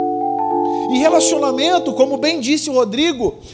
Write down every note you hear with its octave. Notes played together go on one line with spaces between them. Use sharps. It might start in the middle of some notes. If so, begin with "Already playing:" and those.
Already playing: D4 F4 A4 F#5
G5
A5
D4 F4 A4 G#5
E4 A4 C5